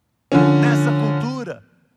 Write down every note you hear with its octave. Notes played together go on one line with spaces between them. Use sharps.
D3 F3 C#4